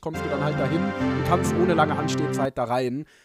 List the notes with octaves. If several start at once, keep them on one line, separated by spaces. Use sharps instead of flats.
F2 D3 G3 C5 F5
G2 G3 C4
F2 C3 G3 C4 A4 D5
G2 D3 F3 A3 G4
C3 G3 C4